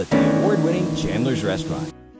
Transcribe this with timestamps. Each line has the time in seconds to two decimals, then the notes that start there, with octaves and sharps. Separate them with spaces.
0.11 D#3 E3 A3 B3 C#4 D4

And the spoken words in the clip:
at the award winning Chandler's Restaurant.